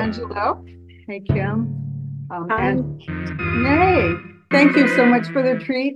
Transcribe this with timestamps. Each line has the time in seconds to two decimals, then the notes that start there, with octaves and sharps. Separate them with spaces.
0.04 F2
1.29 G#2 C#3 F#3 A3
2.57 D1
3.08 F2 D#3
3.39 E2 G2 F4 D#6
4.51 F3 F#3 C4 D#4 C#6
4.74 F3 B3 D#4 B4 C5
5.12 E3